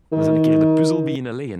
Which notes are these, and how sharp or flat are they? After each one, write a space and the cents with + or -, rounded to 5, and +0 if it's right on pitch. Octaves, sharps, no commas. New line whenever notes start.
D#3 +30